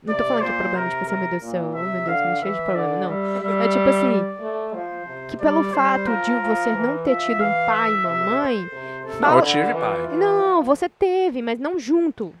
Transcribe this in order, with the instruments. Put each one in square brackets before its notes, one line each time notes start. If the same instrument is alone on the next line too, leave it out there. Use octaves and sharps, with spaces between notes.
[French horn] C3 [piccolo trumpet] D5
[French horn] A#2 [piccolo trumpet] C5
[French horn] C3 [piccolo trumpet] A#4
[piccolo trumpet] A#4
[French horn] A#2
[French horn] C3 [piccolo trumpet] E5
[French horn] D3 [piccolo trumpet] F5
[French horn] E3 [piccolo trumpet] E5
[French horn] D3 [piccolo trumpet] D5
[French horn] G3 [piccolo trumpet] E5
[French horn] G3 [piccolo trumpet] E5
[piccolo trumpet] E5
D5
[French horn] A3
[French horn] F3 [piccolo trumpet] C5
[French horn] C3
[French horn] G3 [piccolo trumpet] D5
[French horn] G3 [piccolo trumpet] C5
[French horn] F3 [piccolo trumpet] A#4
[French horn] F3
E3
[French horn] F3 [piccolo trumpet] E5
[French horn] E3 [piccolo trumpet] F5
[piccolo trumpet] E5
[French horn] C3 [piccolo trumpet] E5
[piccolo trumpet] C5
[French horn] C3
[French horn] C3 [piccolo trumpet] A4
[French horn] D3 [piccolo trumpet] E4
[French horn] E3 [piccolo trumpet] F4
[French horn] E3
F3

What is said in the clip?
Não tô falando que é problema, tipo assim, oh meu Deus do céu, oh meu Deus, me cheio de problema, não. É tipo assim. Que pelo fato de você não ter tido um pai e uma mãe, Não, fal- eu tive pai. não, você teve, mas não junto.